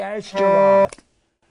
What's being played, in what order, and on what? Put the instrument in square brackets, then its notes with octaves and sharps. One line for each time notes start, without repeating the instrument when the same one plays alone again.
[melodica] G3